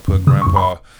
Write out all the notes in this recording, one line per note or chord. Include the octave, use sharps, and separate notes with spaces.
F#2
C#3 D#6
C#6
F#2
B5